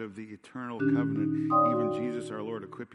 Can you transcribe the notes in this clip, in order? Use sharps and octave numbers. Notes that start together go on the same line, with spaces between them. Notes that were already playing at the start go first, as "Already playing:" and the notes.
A#2 D#3 C#4 D4 G4 F#6
D#4
C#5 D5 F5 G5 C6 D#6
F#4